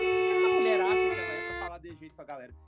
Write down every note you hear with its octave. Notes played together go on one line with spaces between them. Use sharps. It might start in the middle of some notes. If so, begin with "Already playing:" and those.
Already playing: F#4 A4
F#4
F#4 A4
F4